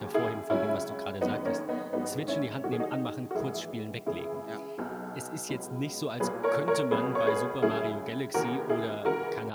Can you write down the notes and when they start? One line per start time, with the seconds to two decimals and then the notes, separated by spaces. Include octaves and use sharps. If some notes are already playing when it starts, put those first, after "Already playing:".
Already playing: D#2 C#3 F#3
0.14 E4 G#4
0.50 C#2 C#3 F#3 C#4 E4
1.21 F#1 F#2 D#3 F#3 B3 D#4
1.45 A#3 C#4
1.69 B3 D#4
1.93 G#1 G#2 D#3 F#3 B3 D#4
2.28 C#4 E4
2.64 D#2 D#3 F#3 F#4
2.72 G#4
2.80 D#4 F#4
3.31 F#4
3.35 A#1 G#2 E3 E4 G#4
4.06 C#2 C#3 E3 E4 G#4
4.78 B1 B2 F#3
5.49 C#2 B2 F#3
6.20 B1 A#2 F#3 G#4 B4
6.43 A#4 C#5
6.68 A#4 C#5
6.91 C#2 B2 F#3 G#4 B4
7.15 C#5
7.27 G#4 B4
7.62 C#2 C#3 F#3 E4 G#4
8.34 D#2 C#3 E3 F#4 A#4
8.69 E4 G#4
9.05 C#2 C#3 E3 F#4 A#4